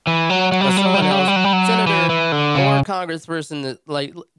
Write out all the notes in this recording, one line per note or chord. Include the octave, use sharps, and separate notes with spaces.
E3
F#3
F#3
G3
F#3
G3
F#3
G3
F#3
G3
F#3
G3
F#3
G3
F#3
E3
E3
D3
C#3